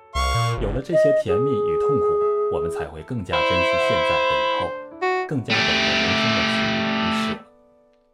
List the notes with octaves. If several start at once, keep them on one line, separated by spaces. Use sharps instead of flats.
C2 F5 C#6
A#2
F#1
D#5
G#4
E4 C5
F#4
A3 G4